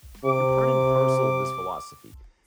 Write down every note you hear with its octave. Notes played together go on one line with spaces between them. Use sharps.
C3 D6